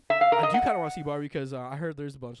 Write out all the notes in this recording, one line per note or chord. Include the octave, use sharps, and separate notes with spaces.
E5
F5
A#4
D#5
F#5